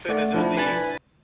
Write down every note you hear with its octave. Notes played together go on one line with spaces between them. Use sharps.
A3 D5 F#5
F3 D4 E4
B4 G#5 B5 A6